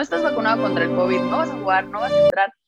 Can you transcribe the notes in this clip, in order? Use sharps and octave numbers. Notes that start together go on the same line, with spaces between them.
C3 G3 B3 D4 D5
C5
C5
F2 D3 F3 A3 D5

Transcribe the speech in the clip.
estás vacunado contra el COVID, no vas a jugar, no vas a entrar.